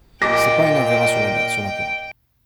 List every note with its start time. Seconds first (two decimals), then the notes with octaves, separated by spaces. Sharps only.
0.22 A#2 D#5 G5 D6 A#6